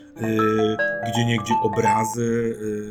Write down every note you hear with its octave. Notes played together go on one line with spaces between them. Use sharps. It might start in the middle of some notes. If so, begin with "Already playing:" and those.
E5
E6
F5
D5
F5
G#5
D6
A5
E5
A5